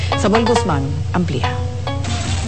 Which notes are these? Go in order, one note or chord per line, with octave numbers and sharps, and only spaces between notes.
C#4 C#5
B3 B4
A4
A#3 A#4
B3 B4
C#4 C#5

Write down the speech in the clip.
Samuel Guzmán amplía.